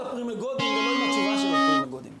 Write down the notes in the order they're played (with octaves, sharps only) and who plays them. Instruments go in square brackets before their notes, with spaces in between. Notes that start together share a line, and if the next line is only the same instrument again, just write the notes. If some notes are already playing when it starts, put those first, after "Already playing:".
[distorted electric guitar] C#4 [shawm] C6
[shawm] D#5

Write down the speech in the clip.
הפרי מגדים ולא עם התשובה של הפרי מגדים.